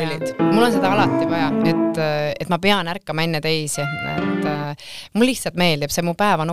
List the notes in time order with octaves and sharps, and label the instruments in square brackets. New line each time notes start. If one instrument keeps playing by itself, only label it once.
[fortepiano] C5
E3
A#4
C#4
C3
A1
E4
G#2
C#3
A3
E3
E4
[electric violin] F5
[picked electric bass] F3 G3 [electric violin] D4